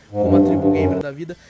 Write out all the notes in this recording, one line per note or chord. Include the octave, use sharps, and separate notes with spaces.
G#2
F#2
G2
F#2
G2
F#2